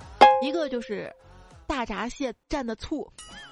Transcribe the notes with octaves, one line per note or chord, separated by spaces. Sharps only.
C5 G#5